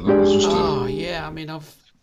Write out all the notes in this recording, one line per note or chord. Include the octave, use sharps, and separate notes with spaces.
G#3 D4 G4 G#4 D5